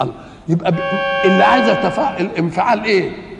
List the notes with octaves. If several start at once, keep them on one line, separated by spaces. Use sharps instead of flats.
C#5 G5